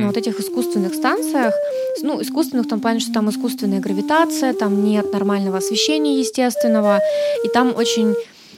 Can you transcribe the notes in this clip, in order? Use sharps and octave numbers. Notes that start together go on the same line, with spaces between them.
G4
F4
D#4
D#4
D5
C5
D#4
C4
D4
C4
A#3
A#3
C4
C4
D4
D#4
G4
G4
A4
D5
D#5
D5
A#4
A#4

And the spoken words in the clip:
на вот этих искусственных станциях, ну, искусственных в том плане, что там искусственная гравитация, там нет нормального освещения естественного, и там очень